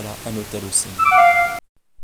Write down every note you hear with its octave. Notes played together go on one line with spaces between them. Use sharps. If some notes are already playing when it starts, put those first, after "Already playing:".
E6
D6
F#5
F5